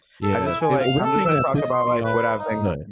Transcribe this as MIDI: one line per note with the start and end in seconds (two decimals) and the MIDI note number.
0.23 0.45 69
0.46 0.56 64
0.61 0.75 80
0.80 0.97 77
1.04 1.23 69
1.26 1.45 88
1.57 1.69 75
1.71 1.93 84
2.05 2.33 71
2.39 2.70 63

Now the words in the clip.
Yeah, I just feel like one I'm just gonna talk about like what I've been Go ahead.